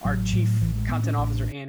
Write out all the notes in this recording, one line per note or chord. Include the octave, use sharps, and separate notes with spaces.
A1 F#3
A2
A1 E3
G#3
A2 B3
C#4
A1 D4